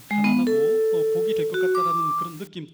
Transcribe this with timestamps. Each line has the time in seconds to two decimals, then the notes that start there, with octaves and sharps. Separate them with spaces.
0.11 G#3
0.24 B3
0.47 A4
1.54 F#4
1.75 D6